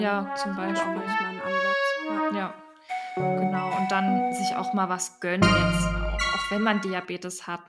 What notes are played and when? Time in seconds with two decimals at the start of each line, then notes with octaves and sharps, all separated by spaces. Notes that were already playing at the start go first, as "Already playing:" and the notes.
0.12 C#4
0.58 E4
0.95 A4
1.39 C#5
1.98 D#4
2.89 F#5
3.17 D3 F#3
3.54 B5 E7
3.71 F#5
4.08 B3
5.41 G#1 F3 D#5 C6 F6 D7
6.19 C#6 F6 B6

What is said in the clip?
Ja, zum Beispiel. Das ist auch manchmal ein Ansatz. Ja. ja, genau. Und dann sich auch mal was gönnen, jetzt, auch wenn man Diabetes hat.